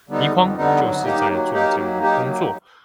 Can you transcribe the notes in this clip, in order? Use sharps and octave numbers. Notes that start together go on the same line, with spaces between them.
D3 G3 B3 D#4
F2
D3 G3 B3 D#4
F#3
A#3 D#4 G4
F#3
A#3 D#4 G4
F#3
A#3 D#4 G4
F#3